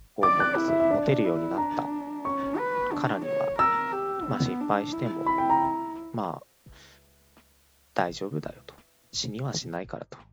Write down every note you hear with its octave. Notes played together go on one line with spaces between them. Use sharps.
D5 D6
F#6
E4
E5
E5
D4 D5
E4
D4 A#5
C#4 C#6
B4
D4
C#5
A#4 E6
G4
B3
D4
E4
B5
G5
A#5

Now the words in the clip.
を持つ、持てるようになったからには、まあ失敗しても、まあ、大丈夫だよと。死にはしないからと。